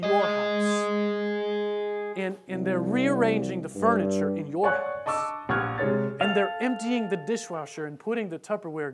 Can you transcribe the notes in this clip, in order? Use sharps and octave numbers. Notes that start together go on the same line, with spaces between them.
G#4 D#5
C2
G2
C#5 D5 F#5 G#5 C#6 F#6
D#5 A5 C#6 D6 E6
A#1 G4 F#5 C#6 F6 G#6
C3 G#3 C#5 A6
A4 F5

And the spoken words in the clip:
your house and, and they're rearranging the furniture in your house and they're emptying the dishwasher and putting the Tupperware,